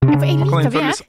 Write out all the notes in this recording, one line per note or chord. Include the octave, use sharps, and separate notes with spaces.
C3
D4
C#3